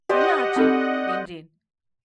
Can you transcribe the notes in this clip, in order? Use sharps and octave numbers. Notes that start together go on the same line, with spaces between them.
G4 C5 D5 D#5 F#5
C4 D#4 A4